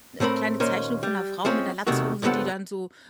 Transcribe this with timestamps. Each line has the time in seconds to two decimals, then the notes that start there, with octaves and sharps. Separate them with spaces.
0.20 A2 A3 C4 A#4 B5
0.60 D#2 A#2 C#4 A#4 C5
1.03 G3
1.45 F3 G#3 C4 C#4
1.87 E2 C3 D#3 A3 F#4
2.22 C#2 G2 F3 B3 A4 F#5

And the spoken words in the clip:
kleine Zeichnung von einer Frau mit einer Latzhose, die dann so